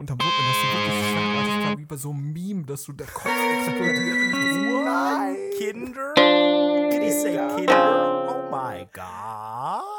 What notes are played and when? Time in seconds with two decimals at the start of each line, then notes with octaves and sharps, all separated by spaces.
0.20 G#3 C5
3.26 B3 A#4 C#5
3.84 B6
4.33 C#4
6.17 F3 D4
7.68 C#3 F3 C4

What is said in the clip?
und dann wurde mir das so wirklich schlagartig klar, wie bei so einem Meme, dass so der Kopf explodiert und ich das so, What? nein! Kinder? Did he say Kinder? Oh my God.